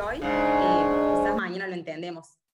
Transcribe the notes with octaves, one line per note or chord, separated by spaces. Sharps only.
G#2 C#3 D4